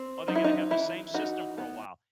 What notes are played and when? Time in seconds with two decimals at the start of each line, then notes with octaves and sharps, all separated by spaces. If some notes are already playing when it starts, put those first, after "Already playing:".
Already playing: C4
0.28 F#3 D#4
0.35 E4
0.44 D#4
0.71 E3 E4
1.14 E3 D#4 F#4
1.58 B3